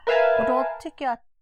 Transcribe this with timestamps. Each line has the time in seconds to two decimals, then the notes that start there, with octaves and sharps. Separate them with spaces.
0.07 A#4 B4 E5 F5 G#5 A5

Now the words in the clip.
Och då tycker jag att